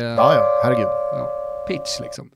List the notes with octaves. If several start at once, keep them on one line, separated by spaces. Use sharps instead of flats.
C#5 D5 F5 G5 C6 D6